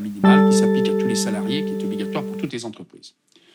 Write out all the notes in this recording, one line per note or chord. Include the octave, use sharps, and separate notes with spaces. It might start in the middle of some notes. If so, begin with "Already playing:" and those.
G3 A4 A6